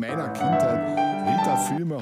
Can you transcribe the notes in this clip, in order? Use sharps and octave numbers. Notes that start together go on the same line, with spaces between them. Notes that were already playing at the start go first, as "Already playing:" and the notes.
A1
A1
G2 F#5
E2 E5
D3
D3
D3 G5
G3
G3 G5
B1 A5
G5
B2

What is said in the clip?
meiner Kindheit, Ritterfilme